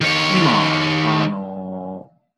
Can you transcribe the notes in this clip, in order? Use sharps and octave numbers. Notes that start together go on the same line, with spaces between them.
D#3 C#5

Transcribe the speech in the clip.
今、あのー